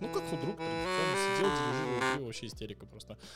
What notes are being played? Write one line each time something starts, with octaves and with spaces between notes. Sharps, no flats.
E3
E3
F#3
G3
D3
C3
B2
C3